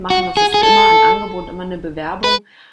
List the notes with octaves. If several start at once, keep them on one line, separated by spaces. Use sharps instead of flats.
F#4
G#4
G#4
A4
B4